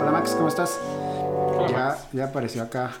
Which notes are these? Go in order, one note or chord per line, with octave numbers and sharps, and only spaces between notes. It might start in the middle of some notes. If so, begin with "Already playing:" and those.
Already playing: A2 G3 B3 C#5
G2 D3 F#3 B3
C#5
B4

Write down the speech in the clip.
Hola Max, ¿cómo estás? Ya, ya apareció acá.